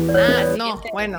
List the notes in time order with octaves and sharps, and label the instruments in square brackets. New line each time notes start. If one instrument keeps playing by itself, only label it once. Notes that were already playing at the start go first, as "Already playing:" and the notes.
Already playing: [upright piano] E2 B3
[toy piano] D5
C#5
[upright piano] B3
[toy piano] D5